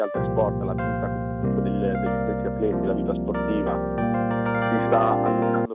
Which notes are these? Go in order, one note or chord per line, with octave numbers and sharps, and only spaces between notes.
D5
C2 A#2 F3 A#3 G4 C5
C5 F5
C2 C3 G3 A#3
F5
A#4 D5
C2 C3 F3 A#3
A#4 D5
G4 C5
A#2 G3 A#3 D5 G5
C5 F5
A#4 D5
A#4 D5
F5
D5 G5
C4 F4
G4
C4 F4
D4
A#2 G3 A#3 C4 F4
F4 A#4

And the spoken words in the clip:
altri sport, la vita comunque degli, degli stessi atleti, la vita sportiva si sta allungando